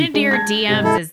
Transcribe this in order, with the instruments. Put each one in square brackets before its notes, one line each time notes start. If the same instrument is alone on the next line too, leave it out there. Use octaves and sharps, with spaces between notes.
[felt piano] G#3 D4
A5 G#6 A#6
G#2 C3
[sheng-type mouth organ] E4 A4